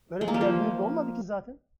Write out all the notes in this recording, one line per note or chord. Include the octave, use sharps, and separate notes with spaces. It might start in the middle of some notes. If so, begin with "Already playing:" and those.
G#3
A#3
G3
F3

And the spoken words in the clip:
Öyle bir derdiniz olmadı ki zaten.